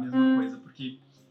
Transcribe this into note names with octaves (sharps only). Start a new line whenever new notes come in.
C4